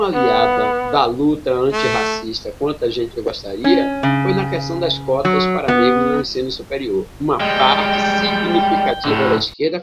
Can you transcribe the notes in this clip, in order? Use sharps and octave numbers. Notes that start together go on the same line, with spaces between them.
B3
A3
C#4
C#3
F#3
B3
G3 G#3 G5
A2 D3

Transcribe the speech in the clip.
aliada da luta antirracista quanto a gente gostaria, foi na questão das cotas para negros no ensino superior. Uma parte significativa da esquerda